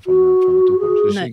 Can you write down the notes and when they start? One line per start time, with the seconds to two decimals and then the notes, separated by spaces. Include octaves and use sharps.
0.06 F#4
0.79 G#4